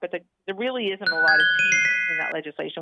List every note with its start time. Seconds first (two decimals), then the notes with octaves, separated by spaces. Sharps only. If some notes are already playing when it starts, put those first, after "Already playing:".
1.07 F#6
1.28 G#6
1.40 G7
1.59 D#7
1.72 C7
1.85 B6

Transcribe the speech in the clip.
But the, there really isn't a lot of teeth in that legislation.